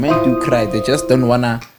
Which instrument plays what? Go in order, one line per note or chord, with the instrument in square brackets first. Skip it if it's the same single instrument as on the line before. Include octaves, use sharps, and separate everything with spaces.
[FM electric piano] E4 F4 C5 D#6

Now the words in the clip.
Men do cry. They just don't wanna